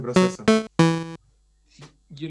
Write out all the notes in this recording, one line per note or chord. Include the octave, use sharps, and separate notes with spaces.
F#3
A3
E3